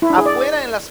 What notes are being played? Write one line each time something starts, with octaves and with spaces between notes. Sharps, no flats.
E4
D4
G#4
D5